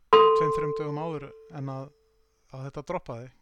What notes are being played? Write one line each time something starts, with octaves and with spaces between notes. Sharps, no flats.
A4 C6